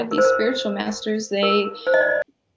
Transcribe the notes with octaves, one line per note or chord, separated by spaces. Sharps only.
A#4
C5
A#4
A#4
C5
D#5
D5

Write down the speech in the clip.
of these spiritual masters, they